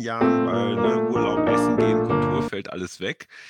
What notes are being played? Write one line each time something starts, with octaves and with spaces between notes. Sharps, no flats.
A#2 A3 C4
A#2 A#3
A#3
A#2 A3
A#1 A#3
D#4
A#1 A#3 D4
A#2 A3
G1 A#3